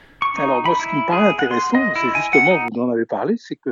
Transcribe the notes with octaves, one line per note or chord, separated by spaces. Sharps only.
C#6
D#4
B5
E4
G#4
F#5
C6
D#5
E4
G#5
F#5
D#4